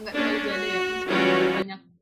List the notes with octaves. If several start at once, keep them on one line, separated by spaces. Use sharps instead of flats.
A#3 C#4 D4
F#4
E3 F#3 G3 C#4 F4 F#4